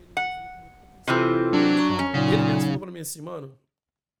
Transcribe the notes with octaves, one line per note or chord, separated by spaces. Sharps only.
F#5
C3 E3 C4 E4 F4 A4
F#3 D4
A#5 C#6
C#4
A#2 C#3 F#3 D#4